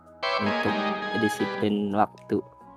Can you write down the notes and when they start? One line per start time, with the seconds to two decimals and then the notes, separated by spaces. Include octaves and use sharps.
0.23 B4 C#5 E5 G5 C6 D6
0.46 A#3 G#4 D#5
0.67 G3 G#3 D#4
1.02 G#4
1.40 G3 B4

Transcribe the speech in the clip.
untuk disiplin waktu